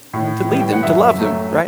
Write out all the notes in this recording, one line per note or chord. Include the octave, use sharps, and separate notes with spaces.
A2
E3 G3
G5
F#5
F#2 E5
F#3 A3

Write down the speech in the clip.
and to lead them, to love them, right?